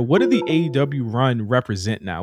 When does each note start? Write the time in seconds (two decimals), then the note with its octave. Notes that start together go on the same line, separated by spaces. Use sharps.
0.18 F4
0.26 C5
0.34 B4
0.42 A5
0.50 E5